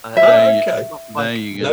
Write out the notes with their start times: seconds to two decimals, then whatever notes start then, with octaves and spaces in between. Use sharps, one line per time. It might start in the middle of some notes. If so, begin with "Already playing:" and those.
0.17 E5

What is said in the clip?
Uh, Oh, There you- okay. There you go.